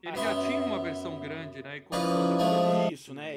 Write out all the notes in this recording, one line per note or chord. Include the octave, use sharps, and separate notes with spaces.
F#2 B3 E5 C6
E3 F3 C#4 D#4 B4 D5
F3 G#3 A3 C4